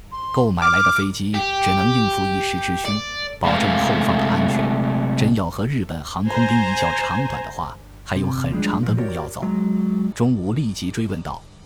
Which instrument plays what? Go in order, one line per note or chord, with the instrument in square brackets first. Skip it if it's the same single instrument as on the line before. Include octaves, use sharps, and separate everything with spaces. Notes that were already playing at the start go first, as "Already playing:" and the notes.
[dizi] C6
[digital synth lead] D6 [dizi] F6
[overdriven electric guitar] G4
D5
[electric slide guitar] C3 G#3 A3 F5
[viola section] C5 G#5 A#5
[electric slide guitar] C3
F3 G3 G#3 D4
A#2 F3
F#4 G4 A#4 C#5 D5
F#3 G#3 A#5